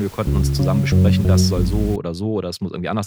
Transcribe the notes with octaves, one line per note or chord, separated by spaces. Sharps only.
C#2
C#3
F#2
F#2
G#1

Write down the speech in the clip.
Wir konnten uns zusammen besprechen, das soll so oder so oder es muss irgendwie anders